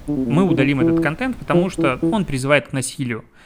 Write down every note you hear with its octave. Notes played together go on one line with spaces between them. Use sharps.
D3
C3
A#2
C3
E3
D3
E3
F3
E3
E3